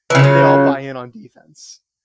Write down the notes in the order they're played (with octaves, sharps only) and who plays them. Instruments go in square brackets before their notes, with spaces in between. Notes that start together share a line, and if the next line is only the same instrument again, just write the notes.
[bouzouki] E3
C#3
F4
F#3